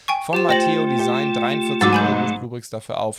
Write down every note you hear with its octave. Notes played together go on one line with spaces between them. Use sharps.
G5 G#5 C#6
F4 G4 C5 E7
A3 C5 G5 A#6 F#7
G4
G#2 F#3 F#4 D6 E6 A6
G#3 G#5 B5 G6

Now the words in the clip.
vom Matteo Design. 43 Euro ruft Bluebricks dafür auf.